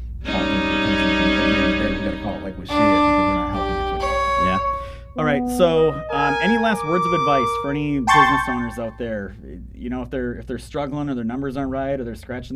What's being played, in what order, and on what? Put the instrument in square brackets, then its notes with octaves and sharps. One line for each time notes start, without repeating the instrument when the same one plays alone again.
[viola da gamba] G3 C#4 D#4
[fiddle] D4
G4
C#5
[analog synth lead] B3
D#5
[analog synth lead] A#4 [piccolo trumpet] G#5
[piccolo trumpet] D6
[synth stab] G5 A5 C6 C#6 G6 A6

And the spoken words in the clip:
calling things to your attention. And at the end of the day, we got to call it like we see it because we're not helping you if we don't. Yeah. All right. So, um, any last words of advice for any business owners out there? You know, if they're if they're struggling or their numbers aren't right, or they're scratching